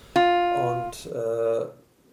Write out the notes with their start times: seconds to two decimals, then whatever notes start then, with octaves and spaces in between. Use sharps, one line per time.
0.16 F4